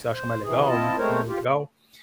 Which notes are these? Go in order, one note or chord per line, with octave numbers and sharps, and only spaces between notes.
C5
C3 E3 G#4
C4 E4 F4 D#5 A5
G#3 A3 C4 A#4 C5 C#5
F4 G4